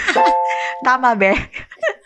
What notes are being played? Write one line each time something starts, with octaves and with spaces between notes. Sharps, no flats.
C5 F5 A5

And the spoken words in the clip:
Tama, be.